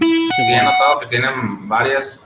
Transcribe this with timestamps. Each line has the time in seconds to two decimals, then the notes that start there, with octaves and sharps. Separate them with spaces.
0.02 E4
0.31 F#5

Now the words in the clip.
Sí, he notado que tienen varias.